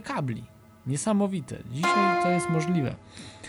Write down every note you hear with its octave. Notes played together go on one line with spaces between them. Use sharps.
F4 F5